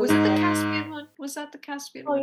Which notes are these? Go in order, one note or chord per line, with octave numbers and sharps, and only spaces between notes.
G#2 D#4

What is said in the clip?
Was it the Caspian one? Was that the Caspian Oh one?